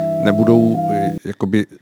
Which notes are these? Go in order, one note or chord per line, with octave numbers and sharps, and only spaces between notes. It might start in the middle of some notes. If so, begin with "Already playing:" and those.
Already playing: G2 E3 E5
F5